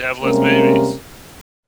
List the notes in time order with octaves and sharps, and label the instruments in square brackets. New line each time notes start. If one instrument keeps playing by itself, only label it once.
[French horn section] C3 G3 G#3 A#3 C#4 A#4